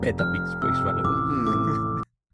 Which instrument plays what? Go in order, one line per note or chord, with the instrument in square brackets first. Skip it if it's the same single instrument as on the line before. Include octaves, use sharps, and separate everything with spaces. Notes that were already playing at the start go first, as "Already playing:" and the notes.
Already playing: [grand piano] F1
[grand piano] F2 [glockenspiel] F6
[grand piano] C3 [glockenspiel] E6
[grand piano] A1 [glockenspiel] D6
[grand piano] A2 [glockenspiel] D6